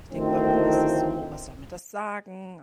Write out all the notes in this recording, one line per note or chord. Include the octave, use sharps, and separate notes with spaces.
D2 A2 D#3 F3 C4